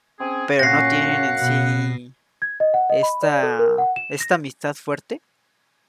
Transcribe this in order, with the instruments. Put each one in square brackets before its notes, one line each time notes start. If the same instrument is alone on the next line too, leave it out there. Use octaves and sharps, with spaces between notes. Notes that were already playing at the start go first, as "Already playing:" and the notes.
[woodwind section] C4 C#4 G#4
[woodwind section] F#2 F5 F#5 [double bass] A#2 C#4 [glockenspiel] A#6 C7
[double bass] B2
[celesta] G#6
D#5
F#5
D#5
B5
D5
A4
A#4
F#5
E7
A#6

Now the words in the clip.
pero no tienen en sí esta, esta amistad fuerte.